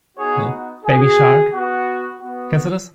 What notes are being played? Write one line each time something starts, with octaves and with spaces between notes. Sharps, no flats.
B3 D#4 F#4 G#4 C#5
B3 F#4 G#4
B3 F#4
B3 F#4